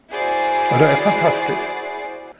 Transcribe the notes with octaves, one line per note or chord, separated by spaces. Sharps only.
E4 F#4 G#4 C5 D5 C7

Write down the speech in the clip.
Og det er fantastisk.